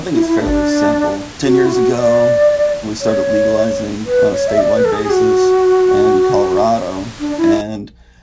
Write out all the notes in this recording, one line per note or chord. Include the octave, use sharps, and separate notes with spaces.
E4
E4
D4
F#4
E4
F#4
D5
C#5
B4
C#5
E5
D5
B4
A4
G#4
G#4
F#4
D4
E4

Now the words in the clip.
think it's fairly simple. 10 years ago, we started legalizing on a statewide basis in Colorado, and